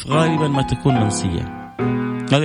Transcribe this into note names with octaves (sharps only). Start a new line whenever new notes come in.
G#2 F3 B3 C6
B5
G#5
B5
G#5
F5
G#2 F3 B3 G5
B2 G#3 B3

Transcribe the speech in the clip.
غالبا ما تكون منسية. هذه